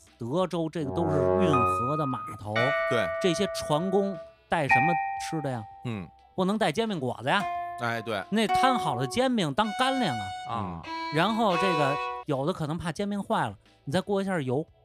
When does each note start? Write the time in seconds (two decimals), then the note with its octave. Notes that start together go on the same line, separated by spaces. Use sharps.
0.83 F#2
1.53 D#6
2.56 E5 D6 F#6 A#6 C#7
4.69 G5 A5 A#6 D7 D#7
7.40 F4
8.49 F#4
9.64 F#5
10.84 E4
11.50 F#4 B4